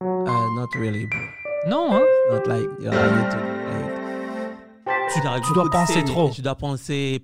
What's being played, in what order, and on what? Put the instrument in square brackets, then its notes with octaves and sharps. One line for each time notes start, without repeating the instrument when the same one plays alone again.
[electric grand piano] F#3
C6
B6
D7
D5
C5
G4
[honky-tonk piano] G3 F6 [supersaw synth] A3 C4 A#6
[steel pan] G4 C5 A5 [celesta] G5 B6
[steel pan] B4 [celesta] A#5 A#6
[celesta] B5 D#6
[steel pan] E5 A#5
[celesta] G#4 [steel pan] A4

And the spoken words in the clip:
Uh, not really, bro. Non, hein? Not like, I need to do, like, Tu, tu dois penser scènes, trop. Je dois penser.